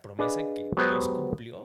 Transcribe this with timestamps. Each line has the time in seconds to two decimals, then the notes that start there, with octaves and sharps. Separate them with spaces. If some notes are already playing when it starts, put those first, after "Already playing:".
0.19 D4 G#4 B4 D5 D#5 F5
0.77 F#3 G#3 B3 F#4 G4 C5